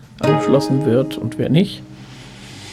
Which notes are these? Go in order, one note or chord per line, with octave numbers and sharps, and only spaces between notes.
D#4 G#4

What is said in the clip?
angeschlossen wird und wer nicht.